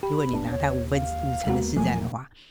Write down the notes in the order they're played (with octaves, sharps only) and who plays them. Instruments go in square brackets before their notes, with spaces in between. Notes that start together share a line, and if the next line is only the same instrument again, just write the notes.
[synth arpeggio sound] G4 [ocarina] B5
[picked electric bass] F1 B3 D4
[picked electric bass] D#2 [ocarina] C#5
[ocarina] F5
[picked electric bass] D#2 A#3 B3 [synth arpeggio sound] G#3 F#4
[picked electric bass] E1 A#3 [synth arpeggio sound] F3 F#3 A3 [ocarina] G#5